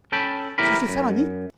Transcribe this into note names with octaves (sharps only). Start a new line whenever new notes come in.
C#4 A4 G5 A5 B5
E2 A2 E4 G4 A#4 B5
F#2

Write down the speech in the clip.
そしてさらに